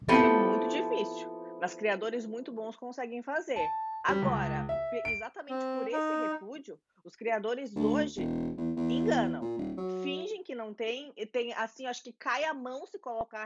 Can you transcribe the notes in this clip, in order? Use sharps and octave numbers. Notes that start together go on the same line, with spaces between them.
F3 B3 C4 E4 G4 A4
A5
G3
C#2
E5
D7
C4
D#4
D2
E1
E2
E2
A#2
D#1
F#3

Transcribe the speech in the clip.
Isso é muito difícil. Mas criadores muito bons conseguem fazer. Agora, exatamente por esse repúdio, os criadores hoje enganam fingem que não tem, e tem assim, acho que cai a mão se colocar a